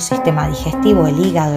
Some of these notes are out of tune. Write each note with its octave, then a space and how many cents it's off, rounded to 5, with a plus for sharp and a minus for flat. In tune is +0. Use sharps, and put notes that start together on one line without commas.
C4 -25
C4 +20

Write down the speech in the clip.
sistema digestivo, el hígado,